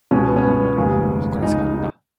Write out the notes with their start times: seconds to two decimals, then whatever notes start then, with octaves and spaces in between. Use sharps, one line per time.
0.11 C#2 B2 G#3 C#4
0.28 B3
0.36 C#4
0.44 B3
0.77 F1 D#2 C#3 G#3
1.42 C#2 C#3 G#3 D#4
1.74 D#4